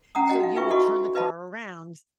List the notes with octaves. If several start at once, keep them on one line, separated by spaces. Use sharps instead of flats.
C#4 F#5 A#5 D#6
F#4 D#5 G5
D#4 F5
D#4 F4 B4 E5 G5 C#6
E4 F#4 A4 D#5 C#6
B4 D#5 F5 A5 B5